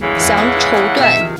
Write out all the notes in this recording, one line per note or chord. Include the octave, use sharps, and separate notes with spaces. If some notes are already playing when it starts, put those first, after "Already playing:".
Already playing: E2 C#3 E3 G#3
F#5
C3 D#3 G#3 E5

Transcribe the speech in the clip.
像绸缎、